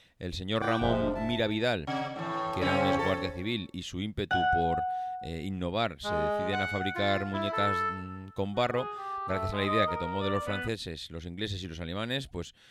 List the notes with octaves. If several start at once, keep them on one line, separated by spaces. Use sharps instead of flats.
E4 F#5 G5 D6
F1 C3 F3 G#3 E5
D4
E5 A5
C3
A2 E3
C#3 C4 C#4
A4
F#5
G#3
F#5
F4
E4
A4
F#4
G#4
G4
A3
G#3
D#5
A#4
D5
B3